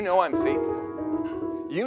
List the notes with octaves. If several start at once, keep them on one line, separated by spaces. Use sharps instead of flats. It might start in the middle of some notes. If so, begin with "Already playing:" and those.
E4
F#4
G#4
A#4
G#4
D#4
E4
F#4
E4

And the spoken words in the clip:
know I'm faithful. You